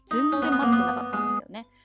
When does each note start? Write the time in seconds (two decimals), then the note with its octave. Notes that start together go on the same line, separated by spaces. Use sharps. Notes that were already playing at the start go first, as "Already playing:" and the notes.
0.11 D#4
0.32 C#4
0.42 B3
0.52 B3
0.63 A#3
0.72 B3
1.13 G#3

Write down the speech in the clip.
全然まずくなかったんですけどね。